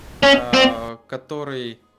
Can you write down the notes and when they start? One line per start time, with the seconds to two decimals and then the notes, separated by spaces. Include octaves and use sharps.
0.23 C#4
0.53 C4